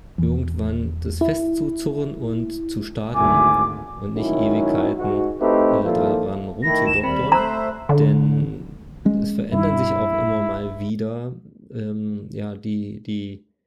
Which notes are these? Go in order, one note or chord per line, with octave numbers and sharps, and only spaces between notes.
E2
E4
G#1 D2 E4 G#5 D6
D#3 F#3 C#4 E4
G#2 F#4
A3 C4 D#4 E4 G4 B4
A#2 D#3 F3 A#3 E4 A4
D#3 A3 E4 A#6
D#2 E7
D#2 G3 C4 B5
A3 C5 E5 A#5 E6 F#6
D3
G#3 C#4
G2 E4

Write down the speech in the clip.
irgendwann das festzuzurren und zu starten und nicht Ewigkeiten äh, dran rumzudoktern, denn es verändern sich auch immer mal wieder ähm, ja die die